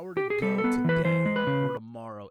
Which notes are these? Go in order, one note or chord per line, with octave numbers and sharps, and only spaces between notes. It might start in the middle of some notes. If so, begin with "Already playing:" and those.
G4
G#4
G3 A4
A4
B3
E3 B4
E3 C5
G#3
B4
C#3